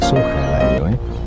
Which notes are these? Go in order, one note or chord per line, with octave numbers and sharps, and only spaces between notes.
G2 F3 A#3 C#4 F5
D#5
G3 C4 D#5